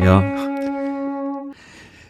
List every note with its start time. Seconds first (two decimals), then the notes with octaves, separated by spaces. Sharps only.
0.02 C#4